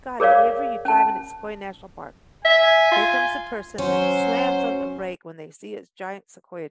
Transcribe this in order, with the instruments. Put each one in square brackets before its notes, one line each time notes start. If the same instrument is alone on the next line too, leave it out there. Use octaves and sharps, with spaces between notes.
[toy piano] G#4 A#4 C#5 D5 F5
C#4 A5
[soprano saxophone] E5 [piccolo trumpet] G#5
[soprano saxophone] F4
[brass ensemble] F#3 C5 [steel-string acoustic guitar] C#4